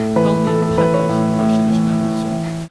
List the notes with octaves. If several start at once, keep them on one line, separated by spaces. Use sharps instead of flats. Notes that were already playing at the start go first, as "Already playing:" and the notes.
Already playing: A2 A4
E3 B4
E3 A4
A4
E3 B4
C#5
A2
A2
E3
E3
E3